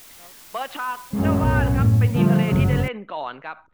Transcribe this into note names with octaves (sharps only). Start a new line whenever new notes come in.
A1 F#2 G#3 C#4
B1 B3
F#2 A2
D3 F3 G3 A3
G1 F#2 C#3 F#3